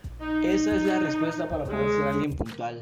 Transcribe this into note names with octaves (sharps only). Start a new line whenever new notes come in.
D#4
G#3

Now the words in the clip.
Esa es la respuesta para poder ser alguien puntual.